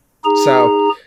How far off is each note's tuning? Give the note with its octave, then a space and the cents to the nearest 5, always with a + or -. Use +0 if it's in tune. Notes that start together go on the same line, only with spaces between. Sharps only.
D#4 +0 G#4 -25 A#5 -5